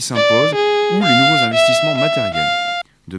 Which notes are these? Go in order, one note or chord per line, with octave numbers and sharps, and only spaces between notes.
D5
G#4
F5
E5
E5
F5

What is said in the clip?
s'imposent ou les nouveaux investissements matériels. De